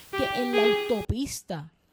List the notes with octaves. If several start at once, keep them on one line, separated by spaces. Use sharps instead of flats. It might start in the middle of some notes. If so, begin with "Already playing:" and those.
G4
G#4